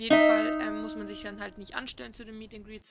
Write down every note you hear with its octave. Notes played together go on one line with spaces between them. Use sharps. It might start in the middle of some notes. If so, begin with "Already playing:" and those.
D#4 E5